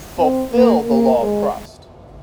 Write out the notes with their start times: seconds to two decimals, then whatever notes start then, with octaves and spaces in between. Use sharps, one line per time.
0.19 C4
0.53 A#3
0.88 A#3
1.22 G#3